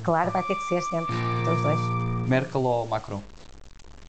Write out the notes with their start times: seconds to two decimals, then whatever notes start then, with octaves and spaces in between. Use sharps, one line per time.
0.22 D6
1.09 A#2 F3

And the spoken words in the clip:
Claro, vai ter que ser sempre, dos dois. Merkel ou Macron?